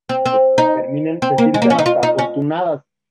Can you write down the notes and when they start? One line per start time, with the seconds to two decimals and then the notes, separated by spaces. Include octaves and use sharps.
0.09 C4
0.26 C4
0.58 D#4
1.22 C4
1.38 A#3
1.54 G#3
1.62 A#3
1.70 C#4
1.79 D#4
1.86 F4
2.03 D#4
2.19 C#4